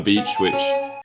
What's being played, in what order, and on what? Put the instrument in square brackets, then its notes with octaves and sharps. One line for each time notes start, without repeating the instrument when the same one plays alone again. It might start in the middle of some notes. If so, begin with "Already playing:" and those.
[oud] B3 [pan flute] F#5
[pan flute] G#5
A5
G#5
[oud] C#4